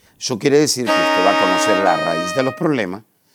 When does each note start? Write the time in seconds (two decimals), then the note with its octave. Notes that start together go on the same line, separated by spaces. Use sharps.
0.86 C#4 D#4 A#4
1.85 D#5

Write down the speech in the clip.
Eso quiere decir que usted va a conocer la raíz de los problemas,